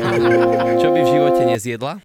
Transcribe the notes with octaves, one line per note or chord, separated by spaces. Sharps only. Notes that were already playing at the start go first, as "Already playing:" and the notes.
Already playing: A#2
C4 F4